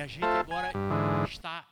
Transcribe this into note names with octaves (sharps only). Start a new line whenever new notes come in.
A3 F4 A4 C5 E5
G#5
G2
G#2 D3 E3